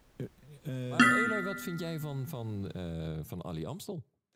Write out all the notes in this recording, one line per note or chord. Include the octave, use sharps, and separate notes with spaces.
B3 F6 B6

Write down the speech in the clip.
Eh, Maar Eloy, wat vind jij van, van, eh, van Ali Amstel?